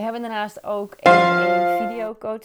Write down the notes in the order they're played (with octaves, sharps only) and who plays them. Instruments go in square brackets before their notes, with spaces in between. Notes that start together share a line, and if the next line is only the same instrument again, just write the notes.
[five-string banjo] F3 [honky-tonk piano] F5